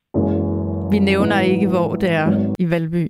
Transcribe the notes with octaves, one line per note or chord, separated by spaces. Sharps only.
F#1 F#2 E3 G#3 B3
G#2 E3 B3
G#1 G#2 F#3 B3 D#4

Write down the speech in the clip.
Vi nævner ikke, hvor det er i Valby.